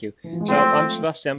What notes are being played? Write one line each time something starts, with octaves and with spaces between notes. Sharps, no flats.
E3
F3
G#3
F3 A3 C4